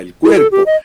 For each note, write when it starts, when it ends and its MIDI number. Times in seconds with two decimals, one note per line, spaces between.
0.24 0.33 64
0.36 0.47 69
0.52 0.63 67
0.66 0.76 75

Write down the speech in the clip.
el cuerpo,